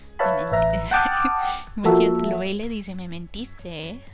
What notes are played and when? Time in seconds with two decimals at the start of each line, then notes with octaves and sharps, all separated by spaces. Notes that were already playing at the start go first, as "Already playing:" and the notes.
0.19 B4 C#5 E5 F5 A5 B5
0.52 A1 B4 E5 A#5
0.91 F#5 G5 A5 D6 D#6 F6
1.84 F3 A#3 F#4 A4 E5